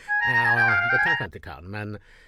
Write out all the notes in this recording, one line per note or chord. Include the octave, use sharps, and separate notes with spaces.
G#5
A#5
A#5
G#5
G5
F5
F5
G5
G#5
A#5